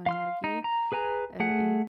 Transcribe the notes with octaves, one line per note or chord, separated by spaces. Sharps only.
F5 C6 F6
D#4
A#5
G#4 B4 G#5 A#5
A3 G#4 F#5